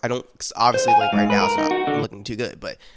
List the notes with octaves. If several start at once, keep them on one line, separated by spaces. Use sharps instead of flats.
C5
G#5
F5
G#2
B4
A#4
D#4
F#4
D3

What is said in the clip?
I don't obviously like right now it's not looking too good, but